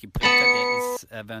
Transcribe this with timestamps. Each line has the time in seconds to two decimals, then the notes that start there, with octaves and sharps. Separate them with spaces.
0.23 B3 A5 B5 C#7